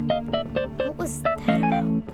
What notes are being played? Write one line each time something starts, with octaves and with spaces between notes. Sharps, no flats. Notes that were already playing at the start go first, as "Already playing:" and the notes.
Already playing: D3 A#3
D#5 F5
D5 E5
C5 D5
C5 D5
D5 E5
E3 A3 C#4 D#5 F5
G#5
F5 G5